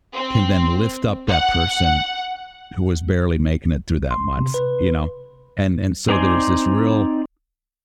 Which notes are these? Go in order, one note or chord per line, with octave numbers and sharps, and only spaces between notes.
C4
F#5
C6
C3
B4
C4 D#4 D5 G#5 C6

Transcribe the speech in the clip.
can then lift up that person who was barely making it through that month, you know? And, and so there's this real